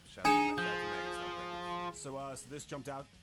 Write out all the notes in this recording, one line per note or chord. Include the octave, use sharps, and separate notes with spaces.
D4 D#4 G#4 G#5 C#7 E7
F3 G6